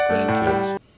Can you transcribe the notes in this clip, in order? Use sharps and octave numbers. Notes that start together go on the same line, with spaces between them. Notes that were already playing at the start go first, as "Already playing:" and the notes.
Already playing: D5 F#5
A3
A2
G3